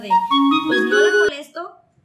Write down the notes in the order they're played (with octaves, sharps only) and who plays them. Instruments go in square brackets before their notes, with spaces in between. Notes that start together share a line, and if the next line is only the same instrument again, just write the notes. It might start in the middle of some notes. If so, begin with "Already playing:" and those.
[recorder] A#5
[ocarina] C#4 [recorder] C#6
[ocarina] D#4 [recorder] D#6
[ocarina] D#4
[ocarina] F#4 [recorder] G#6
[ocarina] G#4 [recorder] F#6
[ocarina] G#4